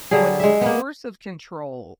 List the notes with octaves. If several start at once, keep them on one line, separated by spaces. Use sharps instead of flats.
D3 F#3 G3 G#4
G#3 E5
A#3 B3